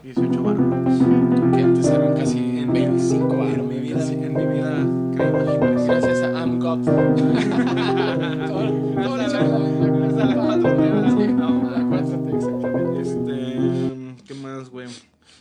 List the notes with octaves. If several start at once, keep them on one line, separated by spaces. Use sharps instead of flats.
C3 F3 B3
B3
G#3
C3 F3 B3
C4
C4
C3 F3 B3
B3
B3
B3
C3 F3 F4
G4
F4
C3 D#3 D4
B2
C3 F3 D#4
D4
F4
F4
C3 D#3 G#4
B4
C5
G#4
B2
C3 D#3
C3 D#3 C5
C3 F3
C3 D#3 C5
C5
D5
B2 C5
D5
C5
B2 C5
B2
C3 D#3 D5
C5
B3
C4
C3 F3 B3
G#3
B3
C3 F3 C4
G4
G#4
C5
C3 D#3 B4
G4
C3 D#3 G4
G#4
G#4
B2 G4
C4
D4
C3 D#3
C3 D#3
B2 C4
D4
D#4
F4
C3 D#3 C5
D#4
G#3
B2 B3
G#3
B3
B3
B2 B3
C4
B3
B3
C3 D#3
B2 G#4
B4
C5
C5
C3 F3 C5
B4
G#4
G#4
B2
C3 F3